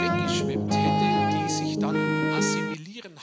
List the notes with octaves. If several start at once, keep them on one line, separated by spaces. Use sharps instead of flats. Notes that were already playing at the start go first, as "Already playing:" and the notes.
Already playing: F2 F4
G#1
G#1
G#3
G#2
G#1 G#4
G#1
G#3
G#2
D#3
D#3
D#4
G#3
D#3 A#4
D#3
D#4
G#3